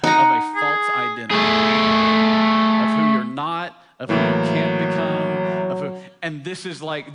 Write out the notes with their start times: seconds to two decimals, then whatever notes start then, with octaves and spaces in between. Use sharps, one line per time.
0.04 D#4 F#5 A#5
0.56 G#4
1.31 A3 G#4
4.09 A2 E3 F#3 A#3